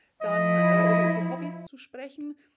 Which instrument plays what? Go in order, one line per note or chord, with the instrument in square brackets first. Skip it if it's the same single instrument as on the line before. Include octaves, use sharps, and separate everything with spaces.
[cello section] F3 E4 [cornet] D#5